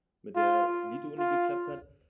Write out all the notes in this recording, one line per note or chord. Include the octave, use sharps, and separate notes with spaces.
F4
F4